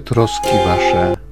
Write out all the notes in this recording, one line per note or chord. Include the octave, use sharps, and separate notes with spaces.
G#5
C4 F4 G4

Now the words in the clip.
troski wasze